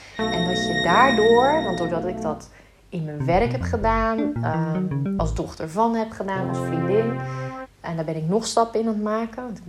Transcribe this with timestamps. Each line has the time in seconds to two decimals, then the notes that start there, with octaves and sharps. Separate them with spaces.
0.19 B1 A3 F5 A#6
3.20 C3
3.33 E1
3.45 B2
3.61 F2
3.81 F#1
4.18 D4
4.36 A#2
4.54 E3
4.75 F#3
4.91 C#3
5.06 G3
5.19 A1
6.35 F2 C3 C4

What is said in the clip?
En dat je daardoor, want doordat ik dat in mijn werk heb gedaan, ehm, als dochter van heb gedaan, als vriendin. En daar ben ik nog stappen in aan het maken.